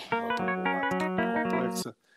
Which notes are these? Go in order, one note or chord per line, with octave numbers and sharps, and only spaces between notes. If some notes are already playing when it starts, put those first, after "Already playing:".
A#3 A#4
B4
F#3
C#5
C#4 A#4
B4
F#3
D#4
A#3 E4
D#4
F#3
E4